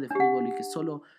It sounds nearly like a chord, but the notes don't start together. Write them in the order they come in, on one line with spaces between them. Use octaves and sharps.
D4 G4 F#5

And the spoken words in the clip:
de fútbol y que solo